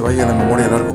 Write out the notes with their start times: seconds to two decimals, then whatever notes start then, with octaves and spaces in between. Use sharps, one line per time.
0.19 D#3 F5
0.39 A#3 F#4
0.60 D#3 F4